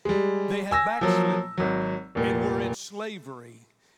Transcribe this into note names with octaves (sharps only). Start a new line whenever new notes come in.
G3 G#3
G#5 E6 A#6
F3 F#3 A#3
G#1 F#3
F1 A#2